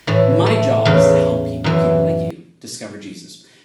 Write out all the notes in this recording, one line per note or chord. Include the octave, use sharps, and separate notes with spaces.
A2 E3
A3
E2 C#3 E3
F#2 E3